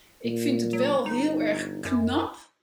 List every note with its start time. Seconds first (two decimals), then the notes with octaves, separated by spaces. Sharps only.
0.24 A#2
0.73 F#3
1.06 G1 D#4
1.85 F#2